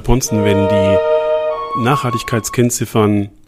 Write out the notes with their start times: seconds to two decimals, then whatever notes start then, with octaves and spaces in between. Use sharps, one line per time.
0.29 A#4 D#5
1.53 C#6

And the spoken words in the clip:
Ponzen, wenn die Nachhaltigkeitskennziffern